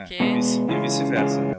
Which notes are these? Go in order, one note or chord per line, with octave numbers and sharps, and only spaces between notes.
B2 G#3 B3
C#3 E3 G#3 C#4 F4
C#3 E3 G#3 C#4 F4